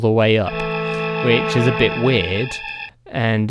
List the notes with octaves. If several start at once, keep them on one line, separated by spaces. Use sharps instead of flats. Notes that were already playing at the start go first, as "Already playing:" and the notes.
E3 A3 G#5 A5